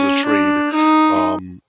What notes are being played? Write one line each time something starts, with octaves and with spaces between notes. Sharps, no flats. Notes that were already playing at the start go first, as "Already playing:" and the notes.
Already playing: C#4
D4
D#4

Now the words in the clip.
of the trade um,